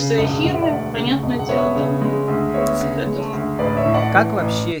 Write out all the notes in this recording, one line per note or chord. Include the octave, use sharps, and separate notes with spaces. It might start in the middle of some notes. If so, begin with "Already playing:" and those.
Already playing: C#3
E1
E1 F#5
E5
D5 F#5
D2
C#3
E1
F#5
B3 C#5 E5
C#3
G#3
D2
B3 C#5 E5
C#3
G#3
D2
A1 B4 D5
C#5 E5
A2
D5 F#5
E3
A1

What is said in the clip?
своей фирмы, понятное дело, да. Поэтому как вообще